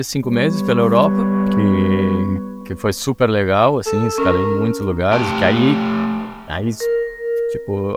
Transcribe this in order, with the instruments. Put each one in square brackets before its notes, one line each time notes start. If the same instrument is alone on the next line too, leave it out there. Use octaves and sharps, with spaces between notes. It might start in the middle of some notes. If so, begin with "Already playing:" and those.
[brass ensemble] G3 B3 B4 C#5
[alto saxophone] A4
[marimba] C#4 [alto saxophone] A#4
[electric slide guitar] A3 G4 G5 A5
[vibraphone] A#4